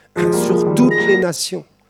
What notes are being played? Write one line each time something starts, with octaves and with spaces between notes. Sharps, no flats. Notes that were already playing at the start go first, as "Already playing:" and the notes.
F3 G#3
G3 A#3
F3 G#3
D#3 G3
F3 G#3
A#6
G3 A#3